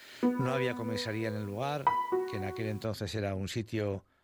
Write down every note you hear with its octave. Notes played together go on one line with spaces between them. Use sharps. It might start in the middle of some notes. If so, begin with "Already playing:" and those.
B3
B5
F#4